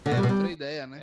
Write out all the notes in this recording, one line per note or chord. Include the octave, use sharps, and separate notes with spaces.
D3
B2
G3
B2
G3